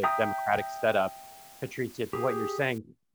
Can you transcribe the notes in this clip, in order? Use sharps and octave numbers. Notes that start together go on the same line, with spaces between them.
E5 G5 A#5 D#6
G4 G#4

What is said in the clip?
of democratic setup, Patrizia, to what you're saying.